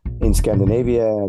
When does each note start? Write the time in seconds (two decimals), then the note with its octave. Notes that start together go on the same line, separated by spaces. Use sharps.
0.05 A#1
0.22 E1
0.38 D#4
0.50 G#2 B2
0.66 E3 A3
0.84 G1 D2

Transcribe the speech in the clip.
in Scandinavia.